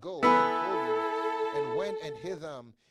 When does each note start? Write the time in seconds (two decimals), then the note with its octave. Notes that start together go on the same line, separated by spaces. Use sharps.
0.23 B3 E4 A4 B4 G#5 E6